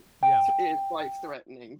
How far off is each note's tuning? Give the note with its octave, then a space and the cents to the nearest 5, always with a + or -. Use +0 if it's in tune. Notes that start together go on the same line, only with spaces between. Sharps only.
G5 +5